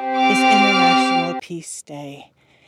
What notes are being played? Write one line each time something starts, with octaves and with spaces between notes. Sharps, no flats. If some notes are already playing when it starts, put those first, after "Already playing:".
Already playing: C4 G4
D6 F6